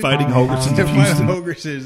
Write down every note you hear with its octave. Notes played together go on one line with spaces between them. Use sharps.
D3
C3
C3
D3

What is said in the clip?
Fighting Holgorsens the of Fighting Houston. Holgorsens.